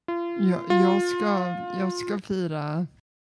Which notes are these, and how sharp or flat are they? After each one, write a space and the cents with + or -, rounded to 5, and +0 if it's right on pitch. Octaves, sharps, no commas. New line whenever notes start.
F4 -35
F4 +20